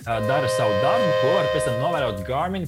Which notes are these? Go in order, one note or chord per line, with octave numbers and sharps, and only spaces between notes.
C5 D#5